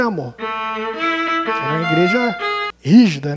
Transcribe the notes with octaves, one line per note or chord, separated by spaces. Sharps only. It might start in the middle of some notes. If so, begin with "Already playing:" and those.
A3
E4
A3
F5
G#4